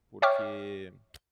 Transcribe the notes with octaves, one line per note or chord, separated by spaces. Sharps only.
C#5 E5 G5 C#6 D6 F6